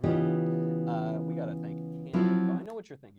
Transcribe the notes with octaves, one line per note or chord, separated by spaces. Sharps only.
C#3 E3 B3 F4 G4 D#5
F3 F#3 C4 E4 F4